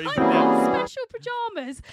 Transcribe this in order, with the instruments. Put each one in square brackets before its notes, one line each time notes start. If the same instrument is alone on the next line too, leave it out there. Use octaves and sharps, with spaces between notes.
[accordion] E3 G3 G#4 [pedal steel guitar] A#3 C4 [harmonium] C#4 E4 F#4